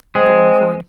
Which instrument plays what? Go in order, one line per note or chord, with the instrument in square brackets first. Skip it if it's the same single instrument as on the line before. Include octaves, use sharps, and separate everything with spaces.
[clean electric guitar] G#3 [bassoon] C4